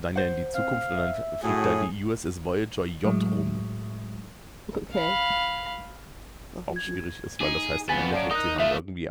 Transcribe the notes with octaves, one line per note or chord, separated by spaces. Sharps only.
C5 F#5
C4 F5
E5
A2 F#4 G#4
A2 F#3 G#3
F5 B5
G#6
D4 D#4 G#4
F2 B3 G#5 A6
F#2 C#5 D5 F5 A5 D7
D#4 A#4 D#6 F#6
A3 F4 E5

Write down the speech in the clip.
dann ja in die Zukunft und dann fliegt da die USS Voyager J rum. Okay. Warum Auch schwierig ist, weil das heißt im Endeffekt, sie haben irgendwie